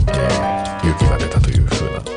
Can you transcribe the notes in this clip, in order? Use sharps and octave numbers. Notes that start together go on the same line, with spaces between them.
G3 D#5
C#5
D#5
G2
G5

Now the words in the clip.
えー勇気が出たという風な、